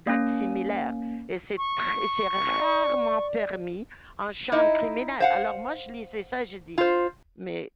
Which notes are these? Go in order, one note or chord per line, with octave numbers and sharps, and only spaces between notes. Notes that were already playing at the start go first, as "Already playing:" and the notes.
A#3 C#4
C#6
D5
D#4 E4 D#5
C5 F5 F#5
F4 C5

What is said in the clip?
d'acte similaire. Et c'est rarement permis en chambre criminelle. Alors moi, je lisais ça et j'ai dit, mais